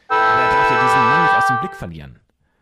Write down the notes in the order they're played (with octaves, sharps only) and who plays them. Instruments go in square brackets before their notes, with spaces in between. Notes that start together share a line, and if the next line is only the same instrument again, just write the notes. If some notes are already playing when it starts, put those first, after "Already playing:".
[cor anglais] E4 [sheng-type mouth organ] A4 B4 E6 [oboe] G5
[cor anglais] G4